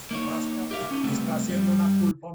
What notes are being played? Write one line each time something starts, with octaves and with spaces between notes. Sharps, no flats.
A#3 D#4 C#5
G4 A#4 E5 F5
C#4 D#4
C3 G3 A3 B3 C4
G2 G3